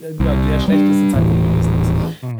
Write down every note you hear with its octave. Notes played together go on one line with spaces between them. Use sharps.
C2
G3 D4
D#1 A2 E3